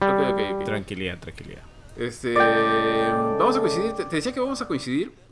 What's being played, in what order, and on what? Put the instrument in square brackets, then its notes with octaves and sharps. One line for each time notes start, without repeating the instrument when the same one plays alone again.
[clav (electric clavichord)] G3
[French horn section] C#3 G#3 A4 [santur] D5 G5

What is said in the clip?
Ok, ok, ok. Tranquilidad, tranquilidad. Este, vamos a coincidir, te te decía que vamos a coincidir